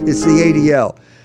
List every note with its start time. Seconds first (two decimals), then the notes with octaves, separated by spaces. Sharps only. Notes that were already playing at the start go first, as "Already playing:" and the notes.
Already playing: D#3 G#3 C4
0.22 G#3 C4 F4 G#4
0.56 C3